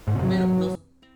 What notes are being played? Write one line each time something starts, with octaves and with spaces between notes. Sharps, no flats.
G#2
C3
F#3